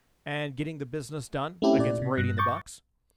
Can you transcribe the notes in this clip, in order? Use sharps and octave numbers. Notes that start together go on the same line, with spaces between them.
A3 C4 C#4 E4 G4 A4
A#2 D5
C3
G2 F#6 A#6
C#6 D6 G6 A6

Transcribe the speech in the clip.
and getting the business done against Brady and the Bucs.